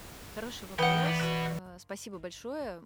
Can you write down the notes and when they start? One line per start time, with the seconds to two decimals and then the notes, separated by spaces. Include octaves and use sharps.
0.79 G#2 E3 B3 F#5 G5
1.06 B3 D5
1.21 F#4 B4